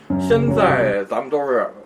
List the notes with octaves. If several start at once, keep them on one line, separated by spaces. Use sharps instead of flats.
F#2 F#3
F#1
F#2 F#3
C2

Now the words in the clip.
现在咱们都是